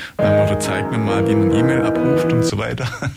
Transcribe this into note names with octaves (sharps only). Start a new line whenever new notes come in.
D#3 G#3
D#3
F#2
F#2
E3 A#3
E3
G#2
G#2
E3 B3
E3